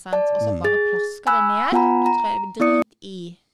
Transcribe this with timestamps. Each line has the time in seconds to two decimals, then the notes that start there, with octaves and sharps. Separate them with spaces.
0.13 D5 A5
0.64 G#4 A6
1.27 G#5 B5 E6 F#6
1.72 B3 F4 F#5 G#5 A#5 B5
2.06 A#5
2.60 B3 E4 D5 D#6 C#7